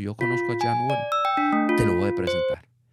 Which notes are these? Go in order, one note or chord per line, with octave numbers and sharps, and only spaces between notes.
F4
G#5
D5
E6
G5
D4
A3
F4
C5